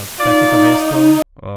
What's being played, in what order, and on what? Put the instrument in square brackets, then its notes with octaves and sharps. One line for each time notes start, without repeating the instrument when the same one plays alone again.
[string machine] D#4 [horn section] F4 D5